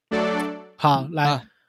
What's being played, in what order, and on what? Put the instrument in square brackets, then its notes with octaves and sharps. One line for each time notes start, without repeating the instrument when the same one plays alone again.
[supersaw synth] F#3 A3 D4 A4 D5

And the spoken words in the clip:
好，来，